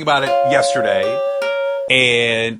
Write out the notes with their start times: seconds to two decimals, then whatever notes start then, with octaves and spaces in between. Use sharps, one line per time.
0.18 C5
0.26 F4 C#5
1.03 G4
1.42 A#4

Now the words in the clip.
about it yesterday, and